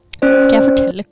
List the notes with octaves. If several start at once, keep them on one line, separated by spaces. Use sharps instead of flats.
C#4 C5 D5